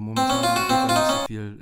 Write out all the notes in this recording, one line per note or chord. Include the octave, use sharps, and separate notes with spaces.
C4
C#4
F4
F#4
C4
F4
D#4
C#4